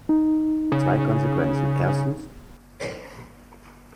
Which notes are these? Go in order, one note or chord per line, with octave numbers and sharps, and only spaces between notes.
D#4
C#3